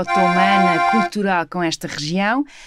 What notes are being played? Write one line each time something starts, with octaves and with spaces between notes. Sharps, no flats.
F4 F5 G5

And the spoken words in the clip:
otomana, cultural com esta região,